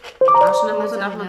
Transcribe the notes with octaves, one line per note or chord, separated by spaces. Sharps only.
C5
D6
A#5
D5